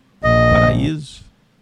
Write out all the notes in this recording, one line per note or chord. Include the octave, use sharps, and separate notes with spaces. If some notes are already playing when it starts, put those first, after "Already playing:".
A#1 D#5